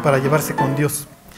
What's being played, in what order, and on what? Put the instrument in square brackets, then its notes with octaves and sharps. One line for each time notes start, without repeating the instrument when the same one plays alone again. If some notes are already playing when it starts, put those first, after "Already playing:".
Already playing: [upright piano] A#2 B3
D3 F#3 B3
[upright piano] D3 G3 A#3 C#4 E4 [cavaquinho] A5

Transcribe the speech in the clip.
para llevarse con Dios.